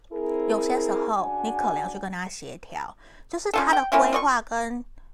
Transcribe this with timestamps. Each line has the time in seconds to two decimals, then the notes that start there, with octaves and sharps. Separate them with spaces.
0.13 C4 E4 G#4 A#4
1.15 C#3 D4 F#4 F#5 G#5
3.54 C#4 F4 A4
3.73 G5
3.92 A#3 C#4 E4 F4
4.13 F4 D5 C#6